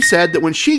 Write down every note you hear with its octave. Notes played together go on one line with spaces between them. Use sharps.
A#6